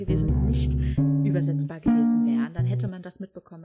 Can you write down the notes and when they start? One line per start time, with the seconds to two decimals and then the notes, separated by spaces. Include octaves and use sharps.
0.08 A#1 D#3
0.28 C#2 B2
0.97 D3 C#4
1.86 A#3 D4
2.59 B2